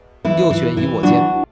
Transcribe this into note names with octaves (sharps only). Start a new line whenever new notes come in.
E3 E4
E3
E3
D4 F#4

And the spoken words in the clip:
右拳一握间，